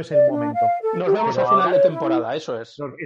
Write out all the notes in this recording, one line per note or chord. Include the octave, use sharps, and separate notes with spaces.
D5
D4
F5
A4
G4
A#5
C5
D6
C#5
E4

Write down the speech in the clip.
es el momento. Nos vemos a final de temporada, eso es.